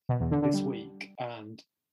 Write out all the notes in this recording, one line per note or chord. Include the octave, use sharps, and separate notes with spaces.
B2
E2
D3
D3
G3